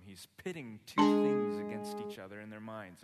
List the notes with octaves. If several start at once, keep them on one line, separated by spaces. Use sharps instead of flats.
G#3 D4 G#4 A5